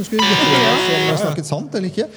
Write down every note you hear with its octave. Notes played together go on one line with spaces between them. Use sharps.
F#3 B5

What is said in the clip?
Hun skulle gjette hvem Ja. av oss som snakket sant eller ikke.